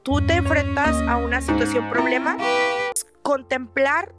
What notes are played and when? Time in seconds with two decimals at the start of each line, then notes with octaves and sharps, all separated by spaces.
0.11 E2 G2 C#4
0.45 C#5
0.84 D2 A#3 D#5 A#6
1.48 G#2
1.95 C4 E4 F4 A#5 A6
2.39 G4 B4 F5 C#6